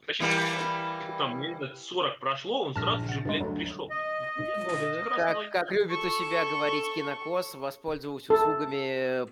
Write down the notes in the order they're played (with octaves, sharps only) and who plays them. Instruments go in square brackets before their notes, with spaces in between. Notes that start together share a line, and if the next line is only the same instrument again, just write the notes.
[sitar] E3 G3 A#3
[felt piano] A#1 [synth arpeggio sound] A5 F6 A#6
[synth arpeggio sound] F#5 A6
G2 C3 G#3
[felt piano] D2 [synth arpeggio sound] F#3
[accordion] D#5
[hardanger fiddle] A4 C#6
[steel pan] A4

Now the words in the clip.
потащил, там, не знаю, 40 прошло, он сразу же, блядь, пришел. Ну. Как, как любит у себя говорить Кинокос, воспользовался услугами